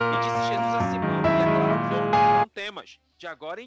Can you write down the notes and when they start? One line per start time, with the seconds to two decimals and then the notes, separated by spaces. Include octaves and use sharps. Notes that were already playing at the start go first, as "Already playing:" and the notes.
Already playing: A#2 A#4 A#5
0.14 A#3
0.35 A#2
0.58 A#3
0.80 F#2
1.02 D#3 G#3
1.24 F#2 E4 E5
1.46 D#3 G#3
1.69 A#2
1.91 G#3
2.13 A#2 G#4 G#5